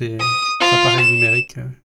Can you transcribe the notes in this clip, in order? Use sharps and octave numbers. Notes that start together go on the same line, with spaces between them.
D#6
F4
E7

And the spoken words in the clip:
les appareils numériques, euh,